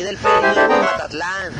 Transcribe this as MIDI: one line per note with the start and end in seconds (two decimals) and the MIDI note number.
0.24 0.38 68
0.24 0.38 69
0.24 0.38 71
0.24 0.38 73
0.24 0.38 75
0.24 0.38 81
0.42 0.50 64
0.42 0.50 67
0.42 0.50 72
0.42 0.50 80
0.56 0.65 62
0.56 0.65 64
0.56 0.65 67
0.56 0.65 69
0.56 0.65 72
0.69 0.81 59
0.69 0.81 60
0.69 0.81 62
0.69 0.81 68
0.69 0.81 79
0.69 0.81 82
0.82 0.95 73
0.82 0.95 76
0.82 0.95 78
0.82 0.95 84